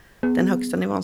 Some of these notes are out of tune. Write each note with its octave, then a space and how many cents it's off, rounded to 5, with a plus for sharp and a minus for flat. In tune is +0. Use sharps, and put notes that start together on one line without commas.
B3 +10 G#4 +0